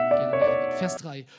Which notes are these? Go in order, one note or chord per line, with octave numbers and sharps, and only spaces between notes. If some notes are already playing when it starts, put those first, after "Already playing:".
Already playing: B2 E5 F#5
D5
C#5
D5
C#5